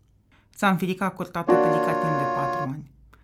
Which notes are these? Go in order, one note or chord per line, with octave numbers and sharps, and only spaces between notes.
A#3 D4 F4 F#4 C#5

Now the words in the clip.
Zanfirica a curtat-o pe Lica timp de patru ani.